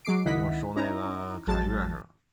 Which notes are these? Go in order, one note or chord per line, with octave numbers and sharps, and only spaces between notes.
F#3 G#3 D6 C7 D7
C#2 D#3 E4 D#5 F#5 B6
C#4 D#4 E4 A#5
A1 F#3 G#3 A5 A6